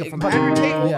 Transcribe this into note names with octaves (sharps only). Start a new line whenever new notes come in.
D3
C3 D#3
D#4
D#3
D#4